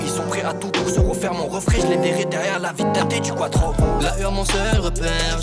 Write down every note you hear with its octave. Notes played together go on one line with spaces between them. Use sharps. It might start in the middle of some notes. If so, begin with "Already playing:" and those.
Already playing: A#1 G#2 F3 F#3 G#3 A#3
C2 A#2 F3 F#3 G#3
D#3 F3 F#3 G#3 C4 F4
G#2 D#3 G#3 A#3 C#4
D#3 G#3 A#3 C#4 D#4 G#4